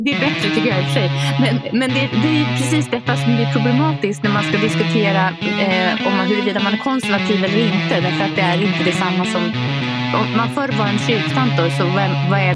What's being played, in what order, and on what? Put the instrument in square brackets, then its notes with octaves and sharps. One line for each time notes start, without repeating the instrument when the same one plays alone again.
[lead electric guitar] F#3
E3
D#3
E3
D#3
C#3
B2
B2
C#3
C#3
D#3
D#3
E3
G#3
A3
B3
A3
G#3
F#3
E3
F#3
E3
C#3
D#3
E3
F#3
E3
D#3
E3
F#3
A3
B2
C#3
B2
C#3
B2
C#3
C#3
D#3
C#3